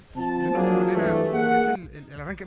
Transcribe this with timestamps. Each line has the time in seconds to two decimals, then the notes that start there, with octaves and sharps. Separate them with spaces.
0.17 F3 C4 A5
0.53 F3 F#3 A#3 D4 G#4
0.93 G2 E3 A3
1.33 A#3 G#4 F#5